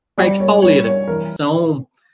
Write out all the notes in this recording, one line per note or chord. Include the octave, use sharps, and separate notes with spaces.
G3 D5
A#3 C#5
G3 C#5
A#3 C#5
E3 A#4